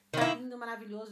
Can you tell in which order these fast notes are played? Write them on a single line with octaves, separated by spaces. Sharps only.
D#3 A#3 E4